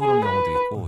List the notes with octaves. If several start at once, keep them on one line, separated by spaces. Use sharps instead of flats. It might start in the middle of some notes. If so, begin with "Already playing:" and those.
Already playing: G#4
B4